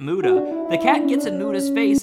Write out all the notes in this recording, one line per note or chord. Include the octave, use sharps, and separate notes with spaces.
F#4
D4
E4
E4
E4
D4
C#4
D4
C#4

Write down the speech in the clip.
Muta. The cat gets in Muta's face